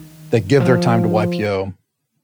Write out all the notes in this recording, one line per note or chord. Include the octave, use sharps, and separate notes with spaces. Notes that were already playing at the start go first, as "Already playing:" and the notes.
Already playing: D#3
F3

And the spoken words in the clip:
that give their time to YPO.